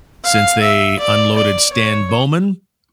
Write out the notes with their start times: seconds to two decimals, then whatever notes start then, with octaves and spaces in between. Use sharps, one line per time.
0.24 F5
0.61 E5
0.99 D5
1.36 D5
1.73 C#5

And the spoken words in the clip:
since they unloaded Stan Bowman